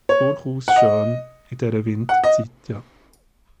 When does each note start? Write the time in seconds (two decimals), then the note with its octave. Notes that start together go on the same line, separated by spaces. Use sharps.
0.09 C#5
0.68 F#5
0.76 D#5
2.09 F#5
2.24 D#5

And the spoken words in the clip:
durchaus schön in dieser Winterzeit, ja.